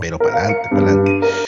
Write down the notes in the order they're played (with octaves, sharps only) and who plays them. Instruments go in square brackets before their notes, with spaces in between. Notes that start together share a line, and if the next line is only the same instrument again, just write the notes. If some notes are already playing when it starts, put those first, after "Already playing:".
[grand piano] A#4
F5
C#7
G2
D#7
A#4